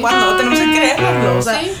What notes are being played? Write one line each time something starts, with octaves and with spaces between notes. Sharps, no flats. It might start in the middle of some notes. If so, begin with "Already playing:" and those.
F#4
D#4
B2